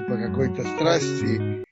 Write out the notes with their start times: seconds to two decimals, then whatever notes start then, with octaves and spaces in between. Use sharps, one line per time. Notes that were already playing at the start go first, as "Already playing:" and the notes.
Already playing: F#4
0.08 G#3
0.27 F#2
0.45 F#3
0.64 D#4 F#4
0.78 A#4
0.84 C#3
0.90 G#4
1.01 C#4 F#4
1.20 G#2
1.40 D#4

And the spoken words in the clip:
по какой-то страсти